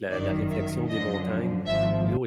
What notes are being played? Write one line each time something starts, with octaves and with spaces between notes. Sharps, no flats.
G1 F#2 D#3 D5
E5
F#2 D3 F3 D#5
G#1 G#2 F3 E5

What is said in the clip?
la, réflexion des montagnes. L'eau